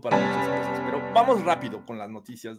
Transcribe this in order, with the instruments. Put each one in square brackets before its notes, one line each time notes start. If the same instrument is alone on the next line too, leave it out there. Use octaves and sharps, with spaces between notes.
[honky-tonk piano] F1 G3 B3 C#4 G#5 A5